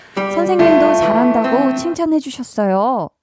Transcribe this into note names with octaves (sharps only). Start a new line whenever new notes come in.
G3
A3 F4
E3
C4